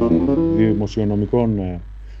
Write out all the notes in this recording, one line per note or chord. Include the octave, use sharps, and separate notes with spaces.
A#2
E2
F2
C#3
E3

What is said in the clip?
δημοσιονομικών ε, ε,